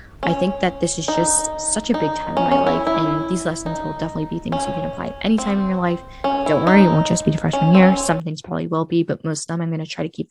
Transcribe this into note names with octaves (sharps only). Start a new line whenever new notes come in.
C#4
D#4
D#4
C#4
C#4
E4
E4
D#4
C#4
C4
C#4
E4
D#4
C#4
C4
C#4